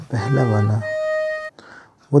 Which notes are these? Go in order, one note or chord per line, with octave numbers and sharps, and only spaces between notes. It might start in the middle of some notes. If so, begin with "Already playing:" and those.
G4
D#5